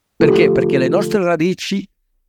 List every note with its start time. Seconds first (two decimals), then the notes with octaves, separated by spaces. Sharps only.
0.20 D3 F3 A3 A4
0.28 G4
0.35 F4
0.42 G4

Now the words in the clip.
perché? Perché le nostre radici